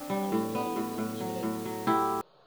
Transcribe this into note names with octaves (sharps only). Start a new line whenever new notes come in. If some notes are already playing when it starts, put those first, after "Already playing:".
Already playing: C4 D4
G3
A2
B3
A2
A2
F#3
A2
F#3
A2 E4 G4